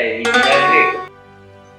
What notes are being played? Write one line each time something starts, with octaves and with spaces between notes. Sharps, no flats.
A#3
B3
G4
F#4